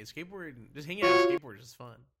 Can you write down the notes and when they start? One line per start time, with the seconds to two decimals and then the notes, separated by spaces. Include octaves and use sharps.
1.02 F4 F#4 C#5